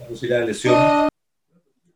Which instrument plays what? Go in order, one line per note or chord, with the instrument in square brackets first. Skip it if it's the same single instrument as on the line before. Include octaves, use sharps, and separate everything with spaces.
[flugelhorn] D4 [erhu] D#5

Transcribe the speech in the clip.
La posibilidad de lesión.